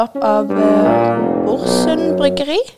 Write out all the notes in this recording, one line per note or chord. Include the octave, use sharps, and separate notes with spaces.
C#4
G2
A#2
F1
B1
F#2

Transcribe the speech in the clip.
opp av eh, Homborsund bryggeri.